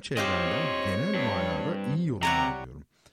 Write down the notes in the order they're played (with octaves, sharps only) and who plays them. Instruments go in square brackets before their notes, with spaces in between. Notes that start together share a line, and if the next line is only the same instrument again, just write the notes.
[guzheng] C4 F4 G4 [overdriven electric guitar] C5 D#5 [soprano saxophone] C#5
[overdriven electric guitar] G2
[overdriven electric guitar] C3 [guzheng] G3 C#5 F#5 [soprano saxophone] A#5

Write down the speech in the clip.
çevremden genel manada iyi yorumlar alıyorum.